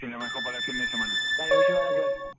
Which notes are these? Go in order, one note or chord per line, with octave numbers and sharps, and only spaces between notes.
A6
C#5